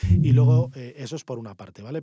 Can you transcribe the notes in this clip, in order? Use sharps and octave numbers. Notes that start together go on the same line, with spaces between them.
F#2
F3
D3
B2